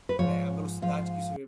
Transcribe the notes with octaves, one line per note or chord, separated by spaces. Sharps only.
B4
G#2 F3 C#5
G#2 F3 F5